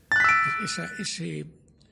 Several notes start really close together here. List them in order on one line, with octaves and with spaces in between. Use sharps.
A6 F#6 B6 E6 D7